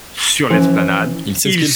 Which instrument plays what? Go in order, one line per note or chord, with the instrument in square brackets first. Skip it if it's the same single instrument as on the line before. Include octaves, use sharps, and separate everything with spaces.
[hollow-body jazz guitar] E3 [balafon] F3 C#4